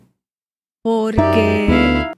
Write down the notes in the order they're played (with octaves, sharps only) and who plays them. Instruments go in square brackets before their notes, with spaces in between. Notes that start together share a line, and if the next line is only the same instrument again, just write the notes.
[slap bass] F#2 [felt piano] D#4 E5 [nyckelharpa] G4 D5
[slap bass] D2 [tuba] B3 [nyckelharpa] E4 F5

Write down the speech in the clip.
Porque